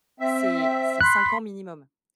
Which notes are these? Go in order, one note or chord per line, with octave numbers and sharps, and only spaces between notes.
C4 E5
B5 C6 F#6